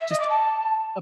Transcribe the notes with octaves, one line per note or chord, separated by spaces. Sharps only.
E5
D#5
D6
A5